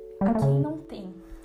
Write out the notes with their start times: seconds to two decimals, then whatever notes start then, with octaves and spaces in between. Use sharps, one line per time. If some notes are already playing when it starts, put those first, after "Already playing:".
0.21 G3
0.28 A#3
0.35 A3
0.42 C#3